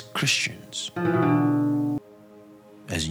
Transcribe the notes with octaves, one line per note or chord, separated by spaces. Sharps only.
F3
E3
B2
D3